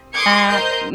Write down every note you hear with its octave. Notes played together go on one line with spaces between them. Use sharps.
C6 D6 D#6 G#6 C#7
A#4 C5 D#5 C6 G6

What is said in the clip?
e,